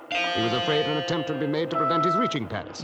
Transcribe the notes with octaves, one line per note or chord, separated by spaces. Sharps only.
C5 F5
E5